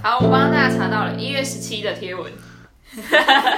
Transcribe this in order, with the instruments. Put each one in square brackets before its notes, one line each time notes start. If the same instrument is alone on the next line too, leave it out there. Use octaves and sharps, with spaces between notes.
[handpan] A#2 F3 C#4 G4 A4 E5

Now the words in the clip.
好，我帮大家查到了一月十七的贴文。